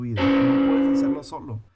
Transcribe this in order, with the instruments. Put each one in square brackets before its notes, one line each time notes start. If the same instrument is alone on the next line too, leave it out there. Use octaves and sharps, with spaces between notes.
[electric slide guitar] C#4 D4 E4 F#4 B4 C5